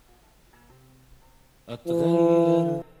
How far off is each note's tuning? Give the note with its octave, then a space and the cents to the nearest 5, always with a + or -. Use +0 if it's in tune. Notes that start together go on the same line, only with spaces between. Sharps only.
E3 +40